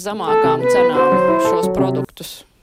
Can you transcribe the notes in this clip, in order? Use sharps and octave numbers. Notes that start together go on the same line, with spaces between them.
A3
A3 A4
C3
B3 B4
B3
F#4 C5
F#3
E4
A4
F#3
C3